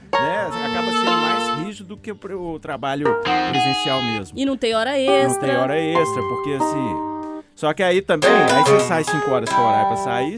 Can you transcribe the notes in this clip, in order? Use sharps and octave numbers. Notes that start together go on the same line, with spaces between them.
A#4 C#5
A#3 A4
F4
A#4
F3 C4 D#4 F#5
G#4 F#5
G4
C6
D#4
F#3 G#3 A#3 C4
C4 B4
C#3 F3 G#3 C4
B2
G#4
G3 E4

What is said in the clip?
né? Acaba sendo mais rígido do que o, trabalho presencial mesmo. E não tem hora extra. Não tem hora extra, porque assim. Só que aí também, aí você sai 5 horas que é o horário pra sair,